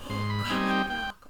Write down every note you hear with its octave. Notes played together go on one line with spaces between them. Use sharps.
G#2 C6
B5
G3 C4 D#4 G#5
G5
G5